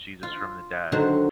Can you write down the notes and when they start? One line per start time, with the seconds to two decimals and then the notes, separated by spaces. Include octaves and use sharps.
0.23 F4
0.92 D3 D#3 F#3 F#4 C5